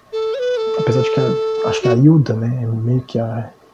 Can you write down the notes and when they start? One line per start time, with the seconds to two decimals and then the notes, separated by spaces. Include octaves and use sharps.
0.12 A4
0.34 C#5
0.39 B4
0.57 A4
1.82 F#4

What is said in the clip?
Apesar de que a, acho que a Hilda, né, é meio que a,